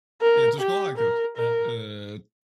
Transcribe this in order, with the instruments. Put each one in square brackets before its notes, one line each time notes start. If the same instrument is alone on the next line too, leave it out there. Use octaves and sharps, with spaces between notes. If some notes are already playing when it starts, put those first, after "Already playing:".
[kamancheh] A#4
G4
A#4
A#4